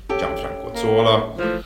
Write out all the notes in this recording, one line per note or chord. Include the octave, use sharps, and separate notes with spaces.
C#4 G4 A4
A#3
E3 F3 A3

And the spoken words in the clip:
Gianfranco Zola,